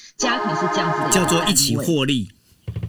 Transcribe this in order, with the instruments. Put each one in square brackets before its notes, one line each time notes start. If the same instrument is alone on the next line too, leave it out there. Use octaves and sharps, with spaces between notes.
[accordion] D#4 F4 G#4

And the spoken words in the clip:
家庭是这样子的一个叫做一起获利，